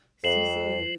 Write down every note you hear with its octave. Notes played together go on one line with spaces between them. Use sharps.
F2 C7 E7 F#7